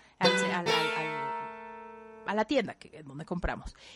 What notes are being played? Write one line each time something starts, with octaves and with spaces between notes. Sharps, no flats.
F#3 B4
A3 A4 A#4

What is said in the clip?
al, al, al, al- a la tienda que, donde compramos